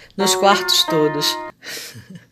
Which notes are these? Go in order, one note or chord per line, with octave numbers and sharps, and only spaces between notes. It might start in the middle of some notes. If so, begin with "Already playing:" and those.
F#3
F4
D#4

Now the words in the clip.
nos quartos todos.